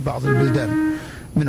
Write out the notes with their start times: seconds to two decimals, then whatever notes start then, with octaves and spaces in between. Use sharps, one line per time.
0.24 G#4
0.35 F4
0.45 D#4
0.56 D#4
0.66 D#4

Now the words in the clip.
بعض البلدان من